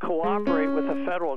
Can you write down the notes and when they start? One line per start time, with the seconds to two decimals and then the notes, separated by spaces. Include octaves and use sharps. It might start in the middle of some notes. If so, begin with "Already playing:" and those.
0.23 G#3
0.47 C#4